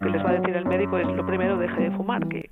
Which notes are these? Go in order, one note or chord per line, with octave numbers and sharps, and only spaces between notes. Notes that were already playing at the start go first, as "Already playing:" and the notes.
Already playing: G2
F#3
F#2
F#2
A#2
G3
E3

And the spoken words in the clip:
que les va a decir el médico es lo primero deje de fumar, que,